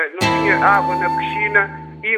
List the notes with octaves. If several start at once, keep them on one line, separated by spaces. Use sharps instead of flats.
D#2 C4 E4 A5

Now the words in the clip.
não tinha água na piscina e